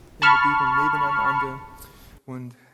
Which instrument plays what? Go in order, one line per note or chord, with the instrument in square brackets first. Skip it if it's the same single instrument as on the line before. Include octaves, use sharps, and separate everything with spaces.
[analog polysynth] A5 B5 C#6 F6